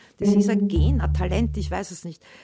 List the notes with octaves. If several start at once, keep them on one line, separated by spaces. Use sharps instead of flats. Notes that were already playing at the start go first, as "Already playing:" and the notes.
G3 G#3
D2